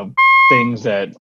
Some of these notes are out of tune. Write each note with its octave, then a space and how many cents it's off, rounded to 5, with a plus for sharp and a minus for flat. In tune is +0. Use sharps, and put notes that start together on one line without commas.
C6 +45